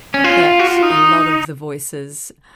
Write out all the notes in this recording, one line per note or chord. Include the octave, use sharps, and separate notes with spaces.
C#4
F4
F#4
F4
D#4